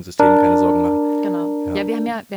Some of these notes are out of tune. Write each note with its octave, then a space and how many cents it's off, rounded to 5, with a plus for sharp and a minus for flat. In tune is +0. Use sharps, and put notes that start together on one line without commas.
D4 +0 A#4 +0